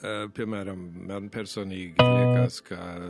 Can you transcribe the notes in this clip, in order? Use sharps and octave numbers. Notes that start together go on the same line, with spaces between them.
B2 B4 D#5 B5